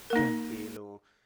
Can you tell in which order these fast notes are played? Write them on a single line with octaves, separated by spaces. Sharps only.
A#4 A#3 D#4